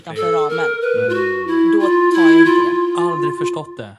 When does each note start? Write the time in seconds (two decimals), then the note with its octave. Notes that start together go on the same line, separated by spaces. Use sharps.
0.16 A4
0.49 A#4
0.81 B4
1.09 F4
1.14 F#4
1.47 E4
1.80 F4
2.13 E4
2.45 F4